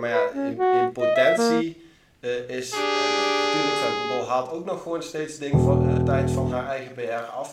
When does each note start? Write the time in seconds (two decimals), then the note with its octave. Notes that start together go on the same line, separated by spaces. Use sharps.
0.12 B4
0.35 C#4
0.55 F#4
1.00 D#5
1.16 E5
1.38 A#3
2.74 D4 G4 G#4
5.53 E1